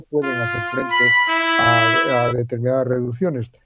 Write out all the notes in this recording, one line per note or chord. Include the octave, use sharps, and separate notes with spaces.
F4
B5
E4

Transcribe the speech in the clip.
pueden hacer frente a, determinadas reducciones.